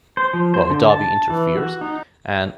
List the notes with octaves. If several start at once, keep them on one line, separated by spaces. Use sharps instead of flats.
C5
F3
C5
D3
A5
E3
F#4
D#4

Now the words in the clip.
well, Dabi interferes and